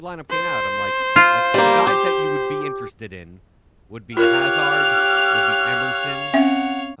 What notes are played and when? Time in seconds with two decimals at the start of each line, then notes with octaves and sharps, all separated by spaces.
0.30 C5
1.16 F4
1.54 G3 A#3
1.87 G4
4.17 F4 G4 A#4 C#5 F5 F6 F#6
6.34 C4 C#4 E5 F#5